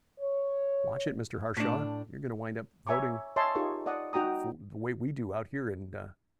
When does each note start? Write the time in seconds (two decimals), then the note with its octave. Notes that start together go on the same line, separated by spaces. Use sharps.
0.20 C#5
1.57 A2 D4
2.87 C#5 E5 G#5 A#5 C#6 D6
3.36 C#5 D#5 E5 G#5 A5 C6
3.55 D#4 F4 G4 G#4 A#4 C#6
3.86 D5 D#5 F#5 D#6
4.13 D#4 F#4 G5 A#5 D#6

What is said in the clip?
Watch it, Mr. Harshaw. You're going to wind up voting for the way we do out here in uh,